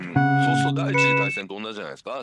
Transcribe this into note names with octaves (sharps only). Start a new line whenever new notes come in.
C#3 F#5
B4 C#7 E7